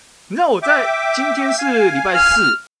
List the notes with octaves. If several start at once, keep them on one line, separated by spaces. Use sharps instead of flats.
E5 G5 D6
F5 G#5
F6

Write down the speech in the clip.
你知道我在今天是礼拜四，